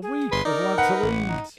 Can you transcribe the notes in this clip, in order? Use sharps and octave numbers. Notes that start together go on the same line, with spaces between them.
G#4
G1 B4 C6
D#4 A#4 D5
B4 F#5
A1
D#4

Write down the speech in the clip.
week of Lad to Leeds.